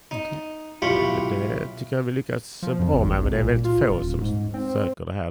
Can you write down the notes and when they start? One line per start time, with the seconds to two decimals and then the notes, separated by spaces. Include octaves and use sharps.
0.11 D#4
0.82 B1 E4 F4 G4 B5 C#6
2.62 F3
2.79 F2
2.94 G#1
3.18 C2
3.33 A#2
3.64 F4
3.89 D#1
4.21 G#2
4.54 C4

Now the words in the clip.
Okay. Och det, det, tycker jag vi lyckats bra med, men det är väldigt få som söker det här.